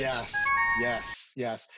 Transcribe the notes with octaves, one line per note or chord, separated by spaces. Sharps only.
G#5
C#6
A#5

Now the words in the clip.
Yes, yes, yes.